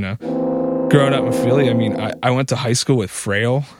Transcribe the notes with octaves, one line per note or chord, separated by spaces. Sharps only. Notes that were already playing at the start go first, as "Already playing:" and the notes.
D#2 E3 A#3 C4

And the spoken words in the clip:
know, growing up in Philly, I mean, I, I went to high school with Frail.